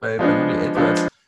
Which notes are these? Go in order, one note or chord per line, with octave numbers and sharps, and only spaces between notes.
F3 G#3 B3 D4
F3 G#3 B3 D4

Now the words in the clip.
bei, bei Google AdWords,